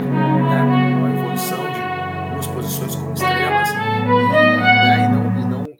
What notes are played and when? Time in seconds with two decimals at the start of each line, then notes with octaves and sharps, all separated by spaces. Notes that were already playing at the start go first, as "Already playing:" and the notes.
Already playing: C#3 F#3 B3
0.12 D#4
0.39 E4
0.68 F#4
0.96 F#4
1.52 F#2 C#3 E3 A3
3.20 F#4
3.49 G#4
3.77 A2 F#3 B3 A4
4.05 B4
4.33 D#5
4.61 F#5